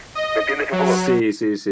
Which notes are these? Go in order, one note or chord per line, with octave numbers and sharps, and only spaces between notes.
D#5
F#3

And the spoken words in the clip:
¿me entiendes un poco? Sí, sí, sí.